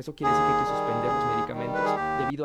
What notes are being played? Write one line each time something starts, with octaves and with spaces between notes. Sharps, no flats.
D#2 G#4
D#3 G3
D#2
D#3 G3
B4
G#4
D#2 G4